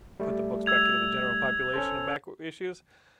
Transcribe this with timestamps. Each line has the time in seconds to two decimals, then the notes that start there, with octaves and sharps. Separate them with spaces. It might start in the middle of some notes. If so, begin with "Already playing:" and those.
0.20 G3 A3
0.66 E6 G#6 F7
1.74 C#4 A4 C5